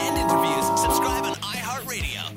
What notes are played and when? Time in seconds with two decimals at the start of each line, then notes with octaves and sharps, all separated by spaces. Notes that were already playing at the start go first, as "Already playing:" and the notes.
Already playing: G3 C#4 E4 G#5
0.08 A#5
0.28 G3 C#4 E4 B5
0.49 A#5
0.68 E6
0.88 G3 C#4 E4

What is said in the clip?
and interviews, subscribe on iHeartRadio,